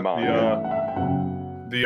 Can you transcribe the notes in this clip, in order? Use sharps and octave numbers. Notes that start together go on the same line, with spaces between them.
G2 E3 A3 C#4 F#5
E5
F#5
E5
G5
F#2 C#3 F#3 B3 F#5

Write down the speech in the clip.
about the manga. uh the